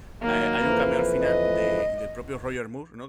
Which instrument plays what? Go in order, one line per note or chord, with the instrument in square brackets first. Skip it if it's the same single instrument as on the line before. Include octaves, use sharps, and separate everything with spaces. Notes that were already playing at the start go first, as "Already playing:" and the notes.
[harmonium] D#3 F#3 [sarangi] A#3
[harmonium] F2 E3 B4
[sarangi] D#5